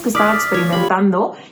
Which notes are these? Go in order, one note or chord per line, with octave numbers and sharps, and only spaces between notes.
D5 D6 D#6 F6 B6
C#5
F4 G4 B5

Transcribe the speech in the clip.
que estaba experimentando,